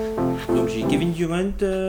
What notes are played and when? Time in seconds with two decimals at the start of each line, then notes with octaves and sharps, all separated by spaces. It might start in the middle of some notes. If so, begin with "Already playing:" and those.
Already playing: A3
0.17 F2 C3 F3
0.48 F2 C3 F3 A3
0.81 D2 C3 E3 G3